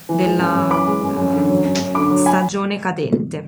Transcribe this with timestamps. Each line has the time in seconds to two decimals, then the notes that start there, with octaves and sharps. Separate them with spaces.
0.09 E3
0.25 G#3
0.40 F#2
0.55 F#2
0.71 E3 B5 D6
0.86 G#3
1.02 F#2
1.17 F#2
1.33 D3
1.49 F#3
1.65 F#2
1.79 F#2
1.95 D3 B5 D6
2.10 F#3
2.26 G#5 B5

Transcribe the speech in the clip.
della eh, stagione cadente.